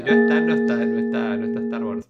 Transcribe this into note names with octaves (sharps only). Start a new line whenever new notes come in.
A#3 G#4 A6